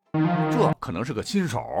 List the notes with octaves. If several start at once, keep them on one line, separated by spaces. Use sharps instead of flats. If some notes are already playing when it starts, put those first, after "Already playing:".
D#3
F3
D#3